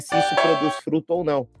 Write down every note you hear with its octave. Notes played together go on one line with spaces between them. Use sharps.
G4 D5 F#5
C#5 E5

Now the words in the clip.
se isso produz fruto ou não.